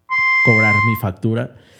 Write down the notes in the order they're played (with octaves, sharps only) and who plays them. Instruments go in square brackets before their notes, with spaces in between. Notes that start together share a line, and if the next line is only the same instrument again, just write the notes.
[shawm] C6